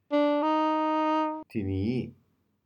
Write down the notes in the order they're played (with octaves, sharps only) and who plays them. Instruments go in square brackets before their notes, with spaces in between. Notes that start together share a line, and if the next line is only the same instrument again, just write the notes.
[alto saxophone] D4
D#4